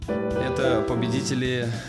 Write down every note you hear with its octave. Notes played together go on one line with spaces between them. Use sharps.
A2 G3 B4 D5
G4 B4
E4 G4
A2 F#3